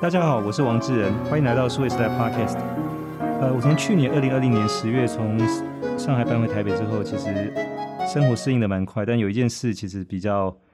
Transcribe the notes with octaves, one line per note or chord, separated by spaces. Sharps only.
F#3
C#4 E4
B2 C#5
C#5
G#3 C#4 G#5
B2 F#5
F#3 A#3
D#3
A#3 D#4
C#3 E5
G#3 D#4
F#3 G#4
A#3 D#4
C#3 E4
G#3 B3 B4
D#3 C#5
B4
A#3 C#4 A#4
B4
C#3 C#5
E5
D#5
G#3 D#4 E5
G#5
F#3 F#5
D#5